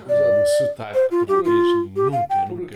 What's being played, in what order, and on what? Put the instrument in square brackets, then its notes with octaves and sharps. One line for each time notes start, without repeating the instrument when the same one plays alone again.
[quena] D5
C5
F4
G4
F4
G4
F5
G5